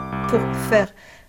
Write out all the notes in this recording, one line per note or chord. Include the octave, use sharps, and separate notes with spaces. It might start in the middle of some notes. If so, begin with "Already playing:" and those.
Already playing: C2 D6
C2
D6
C3